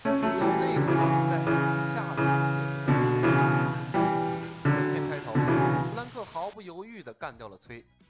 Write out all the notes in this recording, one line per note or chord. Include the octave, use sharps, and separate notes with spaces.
A3 C#4
F#3 A3
E3 G3
D3 F#3
C#3 E3
C#3 E3
C#3 E3
C#3 E3
B2 D3
C#3 E3
E3 G3
D3 F#3
B2 D3
C#3 E3
F#3